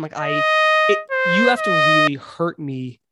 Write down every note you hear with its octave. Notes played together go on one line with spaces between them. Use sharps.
D#5
C5
D#5